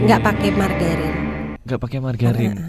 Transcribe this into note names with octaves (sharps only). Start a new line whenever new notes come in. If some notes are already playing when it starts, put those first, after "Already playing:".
Already playing: D2 C3 D#3
D4